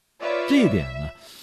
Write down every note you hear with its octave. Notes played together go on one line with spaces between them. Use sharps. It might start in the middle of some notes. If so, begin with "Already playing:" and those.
F4 B4 C#5 D5 E5
E5